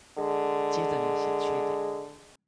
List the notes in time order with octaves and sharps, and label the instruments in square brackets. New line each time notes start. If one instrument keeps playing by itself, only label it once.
[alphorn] D3 [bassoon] G#3